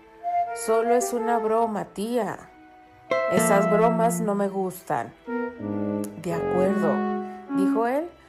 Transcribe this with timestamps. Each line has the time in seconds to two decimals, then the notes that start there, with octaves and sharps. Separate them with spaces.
0.23 F5
0.45 A#4
0.84 F5
0.99 G4
1.14 A4
3.11 C5 E5
3.37 F3 A#3 A4
5.27 B3 A#4
5.59 G#2 D4
6.30 F#1 G#4
6.67 G#3 F#4
7.49 C#4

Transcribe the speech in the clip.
Solo es una broma, tía. Esas bromas no me gustan. De acuerdo, dijo él,